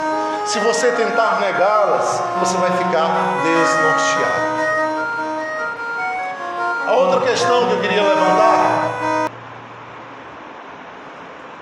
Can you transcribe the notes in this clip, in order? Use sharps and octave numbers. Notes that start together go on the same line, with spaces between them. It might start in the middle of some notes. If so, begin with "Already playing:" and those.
Already playing: D#4
G#4
G#4
D#5
C#4
F5
A#4
F5
F5
F#4
F4
F4
F#3
F4
F#3
F#3
B4
C#4
D#5
C#4
D#5
B4
D#4
D#5
D#4
A#4
D#4
D#5
A#4
A#4
F#5
C#5
F4
A#4
C#4
F#3
C#4
F4
F#3
F#3
D#4
F#4
D#4
B4
B4
D#4